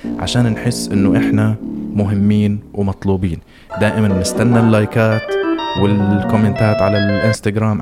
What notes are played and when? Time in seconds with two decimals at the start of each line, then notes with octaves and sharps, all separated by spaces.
0.04 A#1
0.91 A1
1.61 D1
3.70 E5 A5 F6
3.87 A4
4.09 F3 F#3 B3 D#4 D5
4.34 G3 A#3 C4 D4 F#4
4.52 F#5 A5 C6 D#6 F6 G6
5.12 D5
5.29 G4
5.43 E4
5.59 A#5
5.77 B2
6.00 F#3
6.24 A#3
6.42 C3
6.56 E5
6.95 G#6
7.09 C5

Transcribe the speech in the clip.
عشان نحس إنه إحنا مهمين ومطلوبين. دائما نستنى اللايكات والكومنتات على الإنستغرام